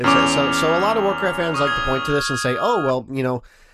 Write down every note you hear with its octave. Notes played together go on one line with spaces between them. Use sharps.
E2 C#4 D6 F6 F7
C#6 D#6 F6
G#6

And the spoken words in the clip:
so, so a lot of Warcraft fans like to point to this and say, "Oh, well, you know,